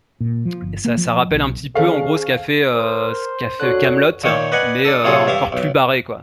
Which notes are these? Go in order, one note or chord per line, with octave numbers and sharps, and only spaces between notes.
A#2
F3
G1
A#3
F3
B1
D#3 G#4 A4 C5 F5 C#6
A#4 C5
D3 F#4 C#5 F#6
A#2 D#3 A#3 C#5 G5
B4 D5 D#5 F#5 G#5
D4 A4
C3 F#3 F4 G#4 A4
G2 E5 F5 D6 D#6
B1